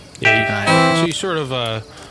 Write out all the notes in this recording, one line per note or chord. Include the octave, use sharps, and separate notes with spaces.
G4 D#5 E5
E3 C4 E4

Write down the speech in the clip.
Yeah, keep you, an eye out. so you sort of uh,